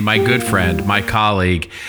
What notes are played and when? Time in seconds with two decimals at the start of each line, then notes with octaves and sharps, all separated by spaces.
0.15 A2 G4
0.31 A#3
0.38 F4
0.46 A2
0.63 G3
0.78 A2
0.94 A#3